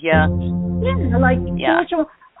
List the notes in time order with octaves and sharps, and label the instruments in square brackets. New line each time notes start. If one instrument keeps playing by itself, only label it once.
[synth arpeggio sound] G1 F2 F3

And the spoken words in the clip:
Yeah. yeah, like Yeah. social.